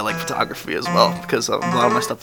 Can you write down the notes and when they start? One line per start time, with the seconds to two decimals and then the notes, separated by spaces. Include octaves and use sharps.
0.09 E3
0.85 F3
1.62 F3
1.71 F#3
1.81 G#3
1.91 A3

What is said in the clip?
like photography as well because a lot of my stuff